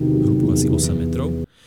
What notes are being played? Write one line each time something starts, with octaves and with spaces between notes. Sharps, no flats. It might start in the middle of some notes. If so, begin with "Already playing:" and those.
Already playing: E2 C3 D#3 F#3
F#3
E2
E2